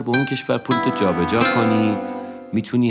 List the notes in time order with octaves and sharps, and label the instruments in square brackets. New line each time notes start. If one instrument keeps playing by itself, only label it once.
[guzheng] G5
[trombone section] G2 B3 [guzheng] E4
[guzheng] C4 F4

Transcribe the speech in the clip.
به اون کشور پولتو جابجا کنی می‌تونی